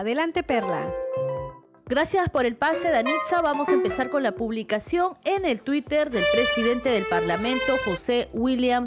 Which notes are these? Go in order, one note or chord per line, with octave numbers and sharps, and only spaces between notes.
A#4 B4 G5
G4 C5 C6
F4 C5
C#3 C5
B5
F4 C#5
D#5 C6
A5
F#4 G4
E5
D5
A4
C5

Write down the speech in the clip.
Adelante, Perla. Gracias por el pase, Danitza. Vamos a empezar con la publicación en el Twitter del presidente del Parlamento, José William